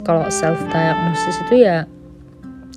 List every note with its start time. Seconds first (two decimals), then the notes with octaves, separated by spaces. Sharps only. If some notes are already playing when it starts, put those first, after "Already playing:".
Already playing: G#3
0.20 G4
0.67 A4
1.13 A4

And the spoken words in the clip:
Kalau self diagnosis itu ya